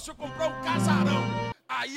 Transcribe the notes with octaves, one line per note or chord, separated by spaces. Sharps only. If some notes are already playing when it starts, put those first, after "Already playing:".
C3 C4
A#2 F3 G3
A#4 D5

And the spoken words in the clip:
se eu comprar um casarão, aí